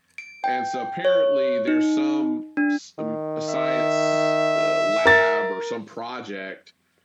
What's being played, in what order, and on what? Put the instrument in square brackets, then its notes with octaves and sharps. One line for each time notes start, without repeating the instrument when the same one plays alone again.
[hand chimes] D7
G5
C#5
D#4
D4
[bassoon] D#3
[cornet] E5
[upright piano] A#4 A6